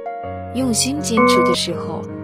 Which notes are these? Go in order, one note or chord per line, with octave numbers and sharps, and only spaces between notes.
F5
B3 B4 C6 D6 C#7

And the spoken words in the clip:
用心坚持的时候，